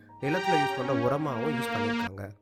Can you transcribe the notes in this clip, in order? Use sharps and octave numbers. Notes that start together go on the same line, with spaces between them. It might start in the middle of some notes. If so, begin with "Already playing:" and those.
G4 G5 A#5
C#4
A#3